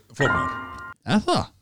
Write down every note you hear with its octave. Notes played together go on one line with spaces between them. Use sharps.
C6 D6 F6 A#6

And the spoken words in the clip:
flóknar. En það?